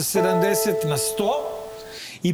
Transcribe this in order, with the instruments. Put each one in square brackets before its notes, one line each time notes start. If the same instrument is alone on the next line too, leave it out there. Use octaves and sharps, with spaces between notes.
[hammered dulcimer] A4 E5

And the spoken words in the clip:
70 na 100 i